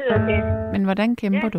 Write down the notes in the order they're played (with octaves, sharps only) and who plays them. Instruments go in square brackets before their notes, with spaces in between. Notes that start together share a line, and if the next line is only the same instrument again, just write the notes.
[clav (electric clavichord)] G#3
[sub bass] G#2 [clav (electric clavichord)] A3
[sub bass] F2
F#2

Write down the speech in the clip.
hedder det? Men hvordan kæmper Ja.